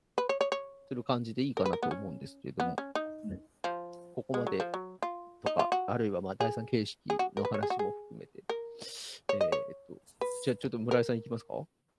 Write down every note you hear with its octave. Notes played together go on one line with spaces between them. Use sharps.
B4
C#5
C#5
C#5
A#4
B4
A#4
B3
C#4
B3
C#4
D#4
F3
G#3
F#3
F3
F#3
F4
D#4
F4
F#4
G#4
G#4
F#4
A#4
B4
C#5
G#4
F#4
G#4
A#4
C#5
D#5
C#5
B4
A#4